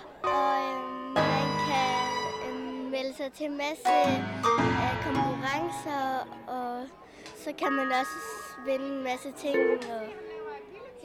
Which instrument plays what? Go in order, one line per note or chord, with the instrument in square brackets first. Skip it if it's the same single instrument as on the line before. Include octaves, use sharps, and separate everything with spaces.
[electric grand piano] F#4 D5 [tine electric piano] C6 D#6
[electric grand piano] E2 G#2 D#3 [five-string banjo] D4 D#5 G#5 [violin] B5
[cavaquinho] F#4 B4 C#5
[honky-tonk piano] G#2 C3 F#3 [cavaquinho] C#6
[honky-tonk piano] A#3 G6 C7 [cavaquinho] A#4 D6 D#6
[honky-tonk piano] B1 F2 A2
[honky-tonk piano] A#2 C#3 E3 [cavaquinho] C#6
[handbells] C#6 D#6 G#6 A#6
F4 A4 A#4 C5 A6 C#7